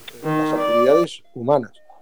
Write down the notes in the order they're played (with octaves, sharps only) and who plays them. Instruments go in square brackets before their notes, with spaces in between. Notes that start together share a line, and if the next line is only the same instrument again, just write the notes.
[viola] D#3
D5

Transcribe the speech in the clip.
las actividades humanas.